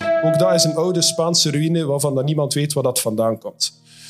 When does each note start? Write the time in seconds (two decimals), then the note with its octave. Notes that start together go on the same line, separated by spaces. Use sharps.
0.01 E4 E5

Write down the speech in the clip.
Ook dat is een oude Spaanse ruïne waarvan dat niemand weet waar dat vandaan komt.